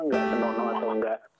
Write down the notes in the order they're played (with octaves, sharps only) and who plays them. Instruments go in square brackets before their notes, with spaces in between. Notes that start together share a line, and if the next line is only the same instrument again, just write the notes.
[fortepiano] A3 G4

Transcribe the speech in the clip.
enggak senonoh atau enggak